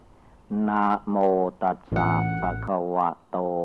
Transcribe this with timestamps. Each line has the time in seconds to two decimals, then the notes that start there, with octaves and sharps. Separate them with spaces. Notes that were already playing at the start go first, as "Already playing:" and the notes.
1.92 A1 F#5